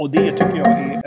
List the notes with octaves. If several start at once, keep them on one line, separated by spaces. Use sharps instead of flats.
G2
F#2
A#3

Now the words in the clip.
och det tycker jag är